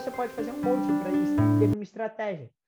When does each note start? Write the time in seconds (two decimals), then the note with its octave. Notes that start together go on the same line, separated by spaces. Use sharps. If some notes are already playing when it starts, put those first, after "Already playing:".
Already playing: C4 G4
0.13 C5
0.38 D4
0.63 G3
0.89 D4
1.14 D4
1.38 A2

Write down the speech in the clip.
você pode fazer um coaching para ter uma estratégia.